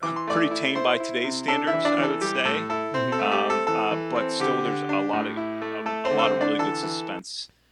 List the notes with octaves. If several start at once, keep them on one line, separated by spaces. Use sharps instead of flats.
E3 D6
C6
A3 D5 D6
E4
E4 C5 C6
E4
C3
D4 A4 A5
E4 E5
E3
D4 D5
E3
A4
G3 G4
A2 A4
E4 A4
C4 C5
A4
A3
G4
C4
A4
E3 A4
E3
C4
D3 G4
D3
D4
A2
E4
A3
A3 A4
C4 C5
D3
A4
C4 C5
D3
D4 D5
E3 A4 A5
E3